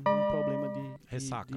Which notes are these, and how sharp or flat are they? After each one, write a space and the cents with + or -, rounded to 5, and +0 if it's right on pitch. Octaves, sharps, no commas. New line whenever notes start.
G#3 -20 D5 +30 B5 -40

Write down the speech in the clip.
um problema de, de Ressaca.